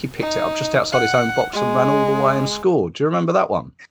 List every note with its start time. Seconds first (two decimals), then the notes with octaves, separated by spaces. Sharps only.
0.21 D#4
0.92 F#5
1.53 G#3